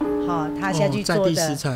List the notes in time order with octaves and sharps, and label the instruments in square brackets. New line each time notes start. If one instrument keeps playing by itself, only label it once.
[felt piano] D4 G#4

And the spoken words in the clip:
好，他下去做的，